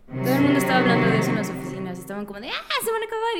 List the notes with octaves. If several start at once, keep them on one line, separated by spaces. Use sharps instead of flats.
C3 D#3 F#3